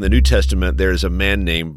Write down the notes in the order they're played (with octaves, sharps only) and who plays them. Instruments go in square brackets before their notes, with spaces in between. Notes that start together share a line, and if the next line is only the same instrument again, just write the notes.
[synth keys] C2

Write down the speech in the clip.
the New Testament, there is a man named